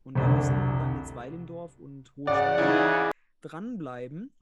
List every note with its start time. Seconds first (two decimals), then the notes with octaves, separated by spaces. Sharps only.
0.15 F1 C2 D3
2.27 C#3 D5 F#5
2.58 C#3 E3 D#4 E4